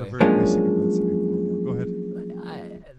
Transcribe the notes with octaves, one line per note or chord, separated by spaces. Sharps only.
F3 F#3 G#3 A#3 C#4 D4